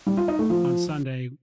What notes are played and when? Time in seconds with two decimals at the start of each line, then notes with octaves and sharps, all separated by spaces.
0.07 G3
0.17 F4
0.28 D#4
0.39 A3
0.50 F3